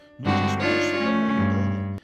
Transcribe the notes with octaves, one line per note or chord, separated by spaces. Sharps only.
G2 D3 G#3 C4 D4 F#4
D4 D#4 F4 C#5 D5
A3 C#4
G2